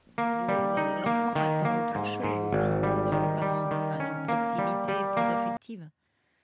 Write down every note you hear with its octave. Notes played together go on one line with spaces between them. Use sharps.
A#3
G3
D#4
A#3
D#3
A#3
G#2
G#2
G#1
G3
D#3
G3
D#3
C#4
A#3
G3
G3
A#3